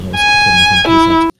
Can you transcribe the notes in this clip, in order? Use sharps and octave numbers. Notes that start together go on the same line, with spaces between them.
G#5
E4